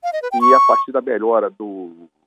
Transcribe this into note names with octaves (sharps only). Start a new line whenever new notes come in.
F5
D#5
B4
G5
C#6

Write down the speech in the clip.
e a partir da melhora do,